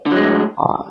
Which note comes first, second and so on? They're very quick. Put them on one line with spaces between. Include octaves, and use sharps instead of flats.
D3 F#3 G#3 A2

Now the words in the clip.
啊。